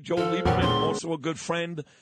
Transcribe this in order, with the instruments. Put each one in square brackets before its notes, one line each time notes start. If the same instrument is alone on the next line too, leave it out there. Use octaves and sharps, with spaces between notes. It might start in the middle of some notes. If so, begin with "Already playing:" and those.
[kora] F3 [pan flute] A4
[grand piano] A#1 [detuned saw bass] E2 [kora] B3 C#4 G4 [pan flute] A#4
[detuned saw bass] A#2 [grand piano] D3 G#3 [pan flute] C6